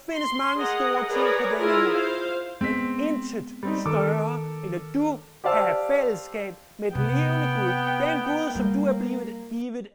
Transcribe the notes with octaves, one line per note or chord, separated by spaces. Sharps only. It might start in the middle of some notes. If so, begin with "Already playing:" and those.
C6
G#4 A#4 D#5 F#5
G#4 A#4 B4 C#5 D5
E4 F4 G#4 A#4
C5 F5
G#3 B3 C4 B6
G3 C4 D#4
D#3 A4 A#4 D6
G4 C5 D5 F5 A5 E6
C3 B3 G5
G3 A#3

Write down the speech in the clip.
findes mange store ting på denne jord. Men intet større, end at du kan have fællesskab med den levende Gud. Den Gud, som du er blevet givet